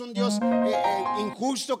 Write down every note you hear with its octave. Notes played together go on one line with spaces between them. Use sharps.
G3
G#3
A#3 C5
C5 D#5
C5
F5 G#5
G5 A#5
G#5 C6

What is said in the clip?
un Dios eh, eh, injusto